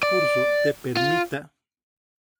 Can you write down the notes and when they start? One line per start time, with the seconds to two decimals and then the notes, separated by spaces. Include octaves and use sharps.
0.03 D5
0.97 F4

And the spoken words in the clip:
curso te permita